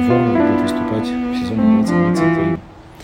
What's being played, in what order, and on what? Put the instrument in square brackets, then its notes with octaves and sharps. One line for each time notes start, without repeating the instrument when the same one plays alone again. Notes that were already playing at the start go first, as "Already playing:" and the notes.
Already playing: [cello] B3
[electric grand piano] F4
E4
[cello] B3 [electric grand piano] D4
[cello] B3
[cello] A3 [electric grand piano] C4
[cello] F3 [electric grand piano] D4
[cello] E3 [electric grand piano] F4
[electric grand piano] G4